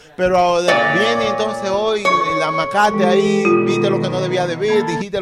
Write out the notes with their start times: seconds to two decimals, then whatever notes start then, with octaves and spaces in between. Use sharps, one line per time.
0.68 A#2 C#5 D5
2.05 C#5
2.89 E3 G#3 G4 A4
3.45 B2 D#3 F4
4.68 A#3 A4 A5 B5 G#6